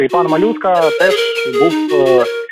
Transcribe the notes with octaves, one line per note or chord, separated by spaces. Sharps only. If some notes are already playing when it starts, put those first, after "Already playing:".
F#4
D#4
C#5
A#4
C#5
G#4
A#4
A#4
G#4
D#4
F#4
F#4
C#5
A#4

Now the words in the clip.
І пан Малюска теж був е,